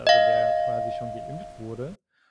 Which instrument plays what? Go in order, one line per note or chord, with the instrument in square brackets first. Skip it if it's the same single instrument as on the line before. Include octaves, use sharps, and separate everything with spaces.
[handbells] D#5 F5